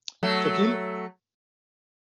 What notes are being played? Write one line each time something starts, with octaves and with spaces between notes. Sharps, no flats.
F#3 A3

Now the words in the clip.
Sakil?